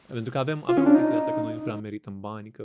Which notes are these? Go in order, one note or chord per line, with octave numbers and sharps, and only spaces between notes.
F4
C#4
D4
D#4